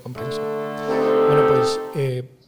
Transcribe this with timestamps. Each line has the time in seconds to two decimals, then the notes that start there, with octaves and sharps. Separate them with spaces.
0.16 D3 A3
0.88 C4 D#4 G4 A4